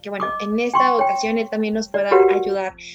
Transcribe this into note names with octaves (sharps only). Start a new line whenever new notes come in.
D#5 D6 D#6
G5 C6 C#6
C#5 G5
D5
F#4 G4 A#4 B4 C#5 F#5